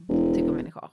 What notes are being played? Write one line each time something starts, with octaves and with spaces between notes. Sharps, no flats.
E1